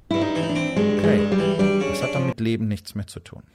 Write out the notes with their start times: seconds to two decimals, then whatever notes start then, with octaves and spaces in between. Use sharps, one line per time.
0.11 G2 E4
0.21 D#4
0.35 E3
0.43 D#4
0.49 D4
0.55 C4
0.76 G2 G#3
0.97 G2
1.04 G#3
1.18 G2
1.32 G3
1.39 E3
1.59 G3 D4
1.80 C#3
2.01 D4
2.15 F3